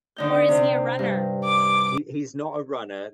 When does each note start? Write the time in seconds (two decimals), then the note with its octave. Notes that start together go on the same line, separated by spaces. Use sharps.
0.16 D3 D#4 G6
0.48 C3
0.99 G2
1.44 D6